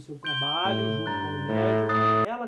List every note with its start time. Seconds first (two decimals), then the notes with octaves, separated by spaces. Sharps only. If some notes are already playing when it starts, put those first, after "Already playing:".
0.23 C6 G6 D7 G7
0.65 A2
1.06 G2 A#5 F#6 A6
1.48 A2
1.89 A2 D#6 F#6 A6 C7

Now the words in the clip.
seu trabalho junto com o médium, ela